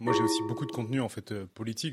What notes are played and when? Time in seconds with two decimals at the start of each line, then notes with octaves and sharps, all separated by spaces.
0.07 E4 F4 G#4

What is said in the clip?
Moi, j'ai aussi beaucoup de contenu en fait euh, politique.